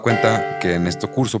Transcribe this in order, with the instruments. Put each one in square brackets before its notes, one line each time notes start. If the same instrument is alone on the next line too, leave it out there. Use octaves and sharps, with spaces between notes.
[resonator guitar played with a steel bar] D3 G4 F5